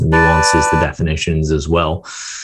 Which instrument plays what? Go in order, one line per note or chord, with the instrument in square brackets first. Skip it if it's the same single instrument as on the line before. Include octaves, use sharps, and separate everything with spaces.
[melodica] B4 D5 A5